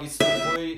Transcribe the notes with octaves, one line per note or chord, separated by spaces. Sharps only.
E5